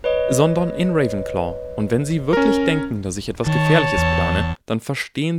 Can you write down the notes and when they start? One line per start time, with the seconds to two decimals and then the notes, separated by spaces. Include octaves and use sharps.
0.04 B4 C#5 D#5
2.33 C#4 A#4
3.46 D#3 C#5 A5
3.97 E2